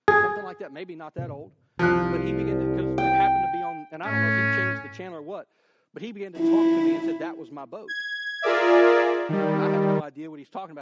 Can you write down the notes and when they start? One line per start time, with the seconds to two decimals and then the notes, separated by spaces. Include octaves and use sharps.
0.08 G#4
1.79 C2 F3 F#6
2.98 G5
4.05 A2 C#4
6.40 E4
7.88 G#6
8.42 F4 G#4 A#4 D5 E5
9.29 D#3 G3